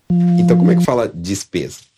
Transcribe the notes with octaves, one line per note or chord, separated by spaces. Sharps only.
F3